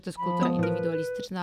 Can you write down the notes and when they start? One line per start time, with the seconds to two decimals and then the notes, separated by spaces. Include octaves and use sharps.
0.18 F3 B5
0.41 G#3 B3 D#6
0.59 A2 A#4 B4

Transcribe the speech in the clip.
to jest kultura indywidualistyczna,